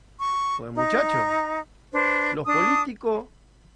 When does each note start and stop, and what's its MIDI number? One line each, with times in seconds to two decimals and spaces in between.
0.19 0.57 85
0.77 1.60 63
0.77 1.60 82
1.92 2.31 62
1.92 2.31 71
1.92 2.31 72
2.45 2.82 62
2.45 2.82 81
2.45 2.82 86
2.45 2.82 87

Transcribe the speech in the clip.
Pues muchachos, los políticos